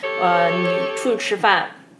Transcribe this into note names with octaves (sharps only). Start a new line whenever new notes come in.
G4 A4 C#5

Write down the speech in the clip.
呃，你出去吃饭，